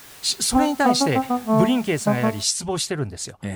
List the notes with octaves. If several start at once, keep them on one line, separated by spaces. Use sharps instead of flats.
C4
B3
C#4
C4
B3
A3
G#3
A3